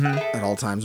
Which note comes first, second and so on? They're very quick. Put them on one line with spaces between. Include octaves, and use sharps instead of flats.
F#5 G5 G#4 E5 A4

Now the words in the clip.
at all times.